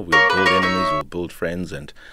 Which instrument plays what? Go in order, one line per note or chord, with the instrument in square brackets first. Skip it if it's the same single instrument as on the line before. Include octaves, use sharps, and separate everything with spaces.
[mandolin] A#3 A#4 C#5
B4
A#3
A#4 C#5
D#4 C#5 E5